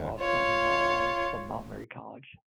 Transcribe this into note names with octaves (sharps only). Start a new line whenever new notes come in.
F4 C#5